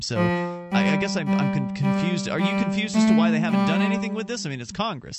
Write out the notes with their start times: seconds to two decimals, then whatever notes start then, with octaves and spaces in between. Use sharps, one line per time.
0.16 F3
0.72 G3
1.27 G3
1.83 G3
2.39 G3
2.94 A3
3.50 G3